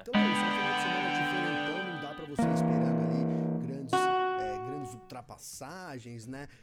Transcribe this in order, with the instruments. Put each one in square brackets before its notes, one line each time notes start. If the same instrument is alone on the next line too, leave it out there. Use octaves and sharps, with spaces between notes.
[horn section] D3 G5 [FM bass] G#3 [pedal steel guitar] B3 [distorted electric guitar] D4 F#5
[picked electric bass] E3 A#3
[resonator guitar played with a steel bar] F#4